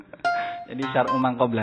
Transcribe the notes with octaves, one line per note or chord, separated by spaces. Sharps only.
F5
C3
C5